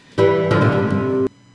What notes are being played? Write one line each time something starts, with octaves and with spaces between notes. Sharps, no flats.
E3 G3
D3 F3
A#2 D3
C3